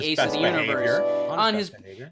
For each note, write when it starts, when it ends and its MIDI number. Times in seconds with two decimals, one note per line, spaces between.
0.18 0.57 45
0.18 0.57 50
0.18 0.57 56
0.18 0.57 59
0.18 0.57 62
0.18 0.57 73
0.68 1.35 43
0.68 1.35 47
0.68 1.35 62
0.68 1.35 64
0.68 1.35 74